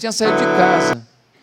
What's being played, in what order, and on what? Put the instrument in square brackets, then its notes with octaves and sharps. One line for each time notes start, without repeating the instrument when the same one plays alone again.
[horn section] D3 F#3 B3 E4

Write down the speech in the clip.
tinha saído de casa.